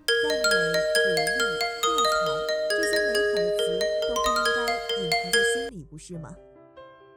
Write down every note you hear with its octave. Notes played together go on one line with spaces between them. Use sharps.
A#4 G#6
D#5
F6
A#4 G#6
D#5
A#4 G#6
F5
G#6
A#4 F6
F5
A#4 D#6
D#6
D#5
F6
A#4
D#5
G#4 G#6
A#6
D#5 G#6
G#4 G#6
D#5
A#4
D#5
A#4
C6
D#5 D#6
F6
A#4 G#6
F5
A#4
F5
A#4 G#6